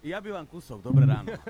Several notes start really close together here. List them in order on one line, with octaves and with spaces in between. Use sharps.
C4 C#3 A#2